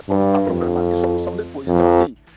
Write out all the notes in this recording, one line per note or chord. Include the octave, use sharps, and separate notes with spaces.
G2
F2
F2